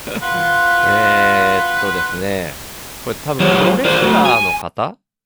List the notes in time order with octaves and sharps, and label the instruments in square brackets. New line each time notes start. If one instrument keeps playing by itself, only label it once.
[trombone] F4 [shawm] B4 [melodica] F#5 C6
[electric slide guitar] F#3 E4 F4 G4 C5 C#5
F4 A#4 C5 D5
F#3 A3 F#4
G#5